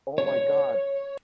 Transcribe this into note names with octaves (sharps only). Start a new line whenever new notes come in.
C#5